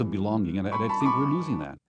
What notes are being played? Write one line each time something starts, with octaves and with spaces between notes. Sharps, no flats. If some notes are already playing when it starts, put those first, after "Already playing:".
Already playing: G2 E3
B5 C#6
A5 B5
D6
B5 C#6